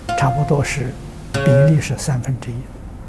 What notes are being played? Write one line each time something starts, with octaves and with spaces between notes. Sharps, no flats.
F4
C#3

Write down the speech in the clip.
差不多是比例是三分之一，